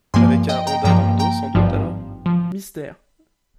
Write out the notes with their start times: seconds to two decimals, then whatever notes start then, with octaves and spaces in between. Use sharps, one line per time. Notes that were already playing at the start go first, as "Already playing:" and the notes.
0.14 G2 F3 A#3 G#5 C6
0.49 D#5 G5
0.67 G5 A#5
0.84 G2 F3 A#3 G5 A#5
1.19 G5 A#5
1.55 G#1 G2 F3
2.26 F3